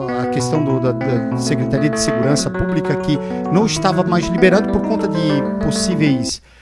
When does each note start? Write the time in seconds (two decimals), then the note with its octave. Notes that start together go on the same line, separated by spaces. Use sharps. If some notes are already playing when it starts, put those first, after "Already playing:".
Already playing: F#4
0.09 B3
0.24 B3
0.39 B2
0.55 E4
0.70 E4
0.85 A3
1.01 C4
1.16 A3
1.32 B2
1.47 A3
1.62 E4
1.77 A3
1.93 A3
2.08 A3
2.23 C4
2.39 F#3
2.54 F#3
2.69 F#3
2.85 F#3
3.00 F#4
3.15 A4
3.31 B3
3.46 F#4
3.61 D#3
3.77 E4
3.92 F#3
4.07 A3
4.23 E4
4.38 B3
4.53 G3
4.68 G3
4.84 D#4
4.99 A4
5.15 C5
5.30 G3
5.45 A3
5.61 A3
5.76 A3
5.91 E4
6.07 C4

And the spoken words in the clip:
a questão do- da, da Secretaria de Segurança Pública que não estava mais liberando por conta de possíveis